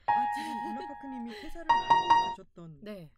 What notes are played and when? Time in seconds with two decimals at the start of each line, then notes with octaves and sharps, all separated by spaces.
0.08 G#5 A#5
1.69 A#5
1.90 A#5
2.10 A#5